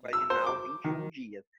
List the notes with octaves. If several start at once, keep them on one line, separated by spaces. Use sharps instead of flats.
E6
C5
D6
D#3